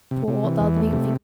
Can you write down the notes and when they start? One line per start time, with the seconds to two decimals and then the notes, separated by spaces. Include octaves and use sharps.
0.11 C3
0.27 C3
0.44 E3
0.60 E2
0.76 A3
0.93 C3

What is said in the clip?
på, da vi fikk,